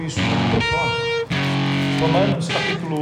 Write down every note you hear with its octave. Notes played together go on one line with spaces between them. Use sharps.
F#2 A#2
A#4
F#2 C#3
G4 G#4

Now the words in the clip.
isso como propósito. Romanos capítulo